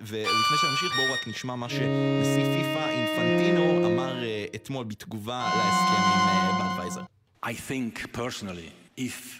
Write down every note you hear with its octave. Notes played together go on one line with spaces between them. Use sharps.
D6 F#6
A#6
C#3 D#4
F3
F3 F#3 F#5 C6